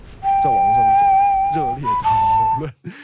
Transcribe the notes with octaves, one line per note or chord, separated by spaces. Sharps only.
G5
B5
A5